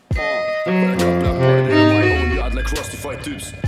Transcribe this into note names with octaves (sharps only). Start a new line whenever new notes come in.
D#5
F#3
F2
C3
D#4
F#4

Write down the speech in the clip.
Uh, but I got black blackboarded in my own yard like rustified tips.